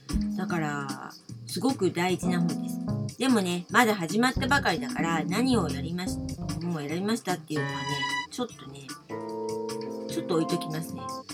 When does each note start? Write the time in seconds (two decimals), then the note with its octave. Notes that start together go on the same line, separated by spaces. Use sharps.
0.13 G#3 D4
2.23 F3 A3 B3
2.88 A2 C#3 G#3
4.36 B1 G2 C3 F#3
4.78 B3
4.98 F3 G#3 C#4 D4
5.52 E2 C3 F3 C4
6.07 F#1 D#2 C4
6.38 G1 F3
7.56 C#3 B5
9.10 A2 E4 A#4
9.86 C3
10.33 F5 C6
10.98 C4 C#5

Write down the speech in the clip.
だから、すごく大事な本です。でもね、まだ始まったばかりだから、何をやりまし、本を選びましたっていうのはね、ちょっとね、ちょっと置いときますね。